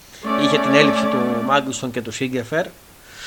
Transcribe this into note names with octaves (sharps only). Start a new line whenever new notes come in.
A3 C#4 D5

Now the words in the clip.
Είχε την έλλειψη του Μάγκουσον και του Σίγκεφερ